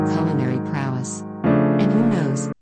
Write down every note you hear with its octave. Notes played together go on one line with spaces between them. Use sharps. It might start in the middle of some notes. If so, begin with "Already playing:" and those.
Already playing: G#2 D#3 F#3
C#3 F3 A3 D4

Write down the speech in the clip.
culinary prowess. And who knows,